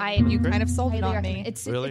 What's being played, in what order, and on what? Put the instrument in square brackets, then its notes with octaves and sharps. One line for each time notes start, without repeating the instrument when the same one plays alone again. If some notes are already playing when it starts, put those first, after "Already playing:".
[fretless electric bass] F2 A#2 A#3 B3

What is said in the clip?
I, you great. kind of sold it highly on me. It's Really?